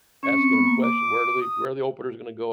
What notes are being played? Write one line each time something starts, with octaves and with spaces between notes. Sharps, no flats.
C#4 C#6
C4
B3
A#3
D6
D#6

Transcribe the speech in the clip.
asking him questions. Where, do the, where are the openers going to go?